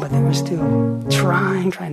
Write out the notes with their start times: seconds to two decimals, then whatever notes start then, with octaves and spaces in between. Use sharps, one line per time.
0.10 C#3 F3 A#3 C#4
0.59 A#2 A#3 C#4
1.06 C#3 G#3 C#4